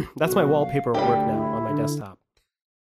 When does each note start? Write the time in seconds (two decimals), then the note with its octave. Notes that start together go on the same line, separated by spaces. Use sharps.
0.23 B1 F#4
0.58 F5
0.94 D2 D4 G4 B5
1.31 E4
1.68 D3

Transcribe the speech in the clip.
that's my wallpaper at work now on my desktop.